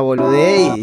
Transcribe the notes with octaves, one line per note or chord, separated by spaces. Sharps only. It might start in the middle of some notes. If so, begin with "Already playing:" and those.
C#4 E4
F#3 F#4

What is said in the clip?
boludez y